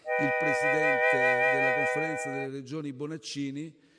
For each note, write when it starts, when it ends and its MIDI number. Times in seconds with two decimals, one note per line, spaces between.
0.06 2.42 71
0.06 2.42 75
0.06 2.42 79